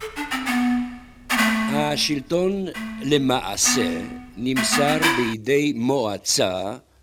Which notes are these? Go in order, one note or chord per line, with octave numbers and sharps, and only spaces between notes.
A4
D4
C4
B3
B3
A3
A3
B3
A3
B3
C4
E4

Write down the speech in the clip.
השלטון למעשה נמסר בידי מועצה